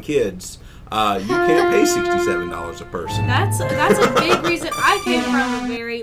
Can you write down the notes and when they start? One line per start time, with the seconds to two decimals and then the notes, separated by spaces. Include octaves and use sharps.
1.33 F4
3.06 A#1 G#2 A5
3.60 C#3 C5
4.71 D6
5.06 B3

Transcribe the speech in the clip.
kids, uh, you can't pay sixty-seven dollars a person. That's that's a big reason. I came Yeah. from a very